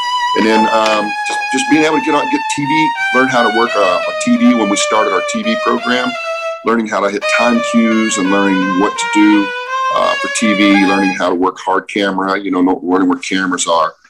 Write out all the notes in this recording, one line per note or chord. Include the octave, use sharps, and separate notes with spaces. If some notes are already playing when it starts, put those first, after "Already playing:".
Already playing: B5
A5
G#5
A5
A#5
G5
F#5
E5
D#5
D5
D#5
F5
E5
D#5
D5
C#5
B4
C5
A#4
B4
C5
C#5
D5
G#5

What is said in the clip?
And then um, just, just being able to get on get TV, learn how to work a, a TV when we started our TV program, learning how to hit time cues and learning what to do uh, for TV, learning how to work hard camera, you know, learning where cameras are.